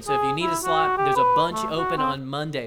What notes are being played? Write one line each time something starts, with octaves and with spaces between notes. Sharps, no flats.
G#4
E4
F#4
G4
B4
A3
F#4
C4